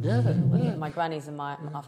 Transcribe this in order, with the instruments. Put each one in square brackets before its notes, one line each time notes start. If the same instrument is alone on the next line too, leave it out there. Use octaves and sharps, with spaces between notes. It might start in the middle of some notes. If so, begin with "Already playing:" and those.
Already playing: [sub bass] A#2
D#3
F3
C3
F3
D#3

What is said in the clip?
Yeah, My, yeah. my granny's and my, my.